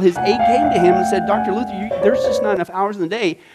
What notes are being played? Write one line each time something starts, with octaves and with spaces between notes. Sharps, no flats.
F#5 G#5
G#5
F5 G5
E5 F#5
F#5
F5 G5
F#5 G#5
C#5
C5 D5
D5
B4 C#5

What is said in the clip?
His aide came to him and said, Dr. Luther, you, there's just not enough hours in the day.